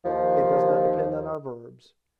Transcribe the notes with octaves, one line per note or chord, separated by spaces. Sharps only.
D#2 F3